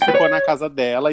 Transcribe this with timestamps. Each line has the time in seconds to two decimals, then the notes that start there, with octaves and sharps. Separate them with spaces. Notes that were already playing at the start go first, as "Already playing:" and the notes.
0.02 G5
0.08 B4
0.15 C#5